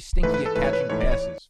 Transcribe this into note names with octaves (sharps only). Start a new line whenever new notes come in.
G#2 E3 A3 B4
B4
A4
G#2 E3 A3 B4
C#5
B4
G#2 E3 A3 C#5
D5
C#5